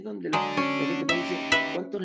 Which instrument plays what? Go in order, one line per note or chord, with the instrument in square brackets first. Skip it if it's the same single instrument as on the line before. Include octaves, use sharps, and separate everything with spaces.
[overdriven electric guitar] D3 D4 [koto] F#3 G#3
[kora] C#4
[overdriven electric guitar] D#4 G4 [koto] E5
[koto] B4 E5